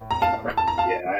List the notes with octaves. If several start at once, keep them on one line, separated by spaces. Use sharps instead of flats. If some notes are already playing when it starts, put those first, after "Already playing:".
Already playing: A2
A#5
F5 A5
A5
A#5
F5 A5